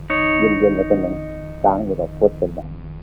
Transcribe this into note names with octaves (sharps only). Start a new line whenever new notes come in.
D#4 C#5